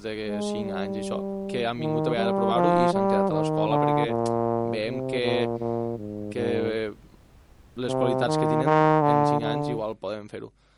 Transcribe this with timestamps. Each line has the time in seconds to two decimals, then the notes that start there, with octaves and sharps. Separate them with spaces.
0.26 G#3
0.63 G3
1.78 D#3
2.16 G3
2.54 F3
2.93 G3
3.30 D#3
3.69 D3
4.07 A#2
4.83 C3
5.21 A#2
5.59 A#2
5.98 G#2
6.35 G#2
7.88 C3
8.26 D#3
8.64 D#3
9.02 D3
9.40 D3